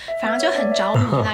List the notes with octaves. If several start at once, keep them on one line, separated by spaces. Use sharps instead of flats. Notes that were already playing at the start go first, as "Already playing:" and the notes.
E5
B3 E5
C#5
D4 D5
E5